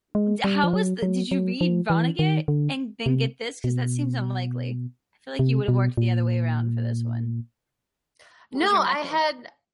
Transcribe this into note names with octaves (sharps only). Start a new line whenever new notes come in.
G#3
G3
F3
F#3
F#3
F#3
F3
E3
D#3
D3
C3
B2
C3
B2
A#2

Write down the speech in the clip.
how was the? Did you read Vonnegut and then get this? Because that seems unlikely. I feel like you would have worked the other way around for this one. What No, I had.